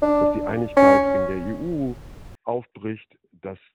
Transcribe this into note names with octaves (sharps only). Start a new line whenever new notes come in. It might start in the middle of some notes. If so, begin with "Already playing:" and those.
D4
C#4